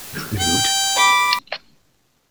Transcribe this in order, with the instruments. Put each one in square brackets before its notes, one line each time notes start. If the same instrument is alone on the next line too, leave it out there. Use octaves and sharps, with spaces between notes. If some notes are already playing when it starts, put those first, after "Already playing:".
[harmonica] G5
[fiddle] B5 D6